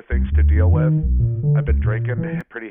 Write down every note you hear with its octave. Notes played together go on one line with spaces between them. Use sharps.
C2
D2
F2
D#3
B1
A#2
D3
C#2
A#2
E3